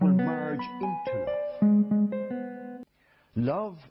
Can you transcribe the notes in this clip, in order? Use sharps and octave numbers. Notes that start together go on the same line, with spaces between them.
F#3
B3
B5
G#5
C5
D5
G#3
G#3
C5
B3